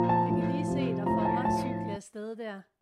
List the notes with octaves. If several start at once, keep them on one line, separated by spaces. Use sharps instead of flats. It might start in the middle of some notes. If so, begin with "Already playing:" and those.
Already playing: A#2 F3 A#5
A5
A2 F3
C3 F3
A2 F3 A#5
A5
A2 F3 A5